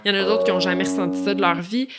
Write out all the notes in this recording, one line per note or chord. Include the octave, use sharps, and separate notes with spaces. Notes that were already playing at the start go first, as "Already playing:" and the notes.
F#2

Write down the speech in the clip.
Il y en a d'autres qui n'ont jamais ressenti ça de leur vie.